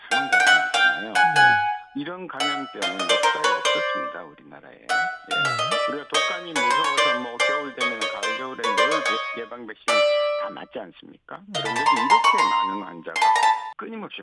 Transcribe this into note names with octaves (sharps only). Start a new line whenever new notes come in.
F5 G5
F#5
G5
E5 F#5
F5 G5
F#5 G#5
F#5 G#5
E5 F#5
D#5 F5
D#5
C5 D5
A#4 C5
B4 C#5
C5 D5
E5 F#5
F5
E5
D#5
D5 E5
C#5 D#5
B4 C#5
C5
C#5
C5 D5
C5 D5
C#5 D#5
C#5 D#5
C5 D5
B4 C#5
C5 D5
C#5 D#5
C#5 D#5
D5 E5
D#5 F5
A5 B5
A5 B5
A#5 C6
A5 B5
A#5 C6
B5 C#6
A#5 C6
C6
A5 B5
A#5
A5 B5